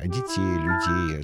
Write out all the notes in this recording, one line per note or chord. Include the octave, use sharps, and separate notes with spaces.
G4
E4
A5 F6 A6
E6 G6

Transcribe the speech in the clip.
детей, людей,